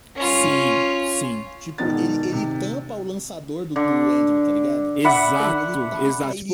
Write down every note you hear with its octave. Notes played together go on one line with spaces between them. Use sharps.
C#4 F4
E1 G#2 D#3 B3 A6
C3 D#3
D3
D5 E5 F#5 B5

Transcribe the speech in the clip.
Tá sim, sim. Tipo, ele, ele tampa o lançador do, do Andrew, tá ligado? Exato, então, ele taca, exato. Aí tipo...